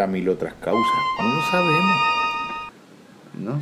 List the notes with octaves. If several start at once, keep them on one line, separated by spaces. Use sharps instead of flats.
C6
A#5 D#6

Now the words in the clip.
a mil otras causas. No lo sabemos no